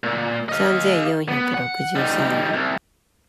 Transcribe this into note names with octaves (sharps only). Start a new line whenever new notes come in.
A#2
D#5 F5
B3
F#5
G3 D#4
C2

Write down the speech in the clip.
3463円。